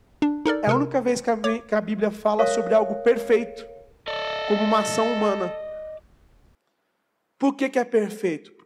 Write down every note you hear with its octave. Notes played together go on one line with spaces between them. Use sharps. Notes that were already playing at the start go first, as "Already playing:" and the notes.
D4
D#4 A4 A#4 D5
C3 A4 A#4
C#5 D6
A#4 C#5 F5
A4 D5 D#5